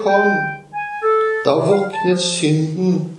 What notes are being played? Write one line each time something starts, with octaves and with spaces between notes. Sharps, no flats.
G5
G#5
A4
C3
F5
A5
F3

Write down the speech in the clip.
kom, da våknet synden